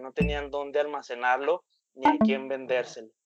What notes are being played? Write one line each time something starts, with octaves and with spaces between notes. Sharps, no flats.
A#1 E7
D4 D#4
A3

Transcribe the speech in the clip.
no tenían dónde almacenarlo ni a quién vendérselo.